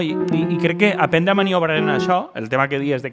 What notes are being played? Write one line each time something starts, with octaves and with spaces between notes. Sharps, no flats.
F#3 D#4
F3
E3
F3
E4
F#4
G4
G#3 F#4
F3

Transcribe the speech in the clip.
I, i, i crec que aprendre a maniobrar en això, el tema que dius de